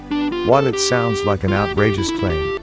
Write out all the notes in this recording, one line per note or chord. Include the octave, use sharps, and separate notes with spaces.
D4
F4
A4
G4
F4
G4
G4
E4
E4
E4
G4